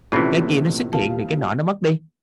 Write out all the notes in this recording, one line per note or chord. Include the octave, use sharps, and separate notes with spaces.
A#1 A2 C3 E3 C#4 F4
D#2 F4 F5 A5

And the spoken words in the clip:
cái kia nó xuất hiện thì cái nọ nó mất đi.